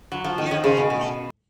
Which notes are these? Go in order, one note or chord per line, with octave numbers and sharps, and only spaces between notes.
F#3
F3
D#3
D#3
C#3
B2
B2